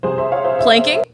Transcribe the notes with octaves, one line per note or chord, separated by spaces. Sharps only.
C3 G3 G#4 C5
C5 E5
C#5 F5
C5 E5
C5 E5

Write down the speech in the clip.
planking